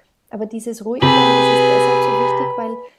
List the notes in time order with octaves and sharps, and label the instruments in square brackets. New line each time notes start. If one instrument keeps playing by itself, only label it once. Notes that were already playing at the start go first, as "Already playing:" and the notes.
[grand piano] C3 G4 [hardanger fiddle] G#4 [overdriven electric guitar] B4